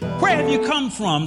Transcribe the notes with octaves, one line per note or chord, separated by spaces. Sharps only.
E2 B2 G3 B4
E2 B2 G3 A4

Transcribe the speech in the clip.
Where have you come from?